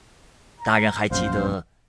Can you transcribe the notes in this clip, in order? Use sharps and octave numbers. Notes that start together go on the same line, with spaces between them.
A#5
A#1 F#2 C5 F5